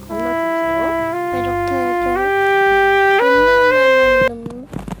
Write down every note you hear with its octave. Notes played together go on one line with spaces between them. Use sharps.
E4
F4
G4
B4
C5